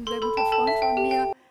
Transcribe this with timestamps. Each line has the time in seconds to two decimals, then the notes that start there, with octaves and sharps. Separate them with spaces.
0.07 A4 C6
0.22 A4 B5
0.37 G5 A5
0.52 A4 A5
0.67 E5
0.82 G5
0.97 G4
1.11 G5